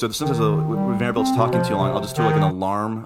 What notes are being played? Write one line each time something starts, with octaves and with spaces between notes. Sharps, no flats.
D#3
G3
C4
B2
F3
C3
D#3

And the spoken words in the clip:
So sometimes when Vanderbilt's talking too long, I'll just throw like an alarm.